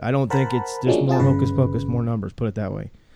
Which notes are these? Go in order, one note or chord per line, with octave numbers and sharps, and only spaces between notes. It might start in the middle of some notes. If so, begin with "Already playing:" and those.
A#4 C5 F#5 A5 B5
F3 F#3 G#3 A#3 C#4 D4
C4 F4 G#4 A5
G1 C#3 B4